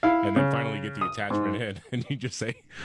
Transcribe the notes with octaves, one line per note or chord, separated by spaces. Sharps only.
E4 F5
C#3
D#6
G#2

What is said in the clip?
And then finally get the attachment in, and you just say,